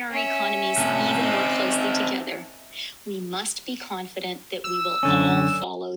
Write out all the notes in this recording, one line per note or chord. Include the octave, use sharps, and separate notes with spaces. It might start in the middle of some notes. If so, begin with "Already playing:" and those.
C#4 E5
A2 C3
C4 D#4
E6
F#2 D3 C#4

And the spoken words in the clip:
our economies even more closely together, we must be confident that we will all follow